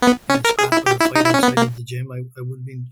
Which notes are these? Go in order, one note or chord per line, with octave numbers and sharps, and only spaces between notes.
B3
C#4
A#4
G#4
E4
G4
E4
D#4
E4
C#4
B3
A#3